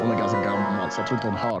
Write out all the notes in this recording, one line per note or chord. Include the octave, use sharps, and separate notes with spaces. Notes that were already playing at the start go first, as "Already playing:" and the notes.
Already playing: G3 C4 F4
B4
B4
F#3 A#3 C#4 E4 C5
D5
C#5
E5
D#5
A#3 C#4 E5